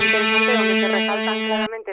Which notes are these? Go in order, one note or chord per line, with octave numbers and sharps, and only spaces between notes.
A3